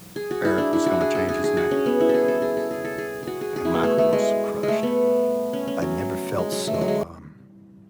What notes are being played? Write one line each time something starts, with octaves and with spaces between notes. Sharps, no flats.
G#4
F#4
E4
D4
E4
F#4
G#4
A4
G#4
G#4
F#4
C#4
B3
E4
A4
G#4
A4
G#4
A4
G#4
A4
G#4
F#4 G#4
G#4
G#4
E4
B3
A3
A3
G#3
G#3
A3
B3
C#4
C#4
F#3
G#3
F#3
A3
G#3
F#3
G#3